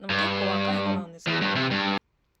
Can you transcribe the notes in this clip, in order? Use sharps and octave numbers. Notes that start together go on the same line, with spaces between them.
G2
E2
G2
C3
G2